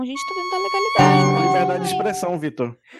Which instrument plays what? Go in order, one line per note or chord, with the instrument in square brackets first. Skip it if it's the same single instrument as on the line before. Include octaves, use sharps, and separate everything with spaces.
[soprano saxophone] C#6
[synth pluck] C#3 F#3 [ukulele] D4 G4 A#5 [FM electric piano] F#5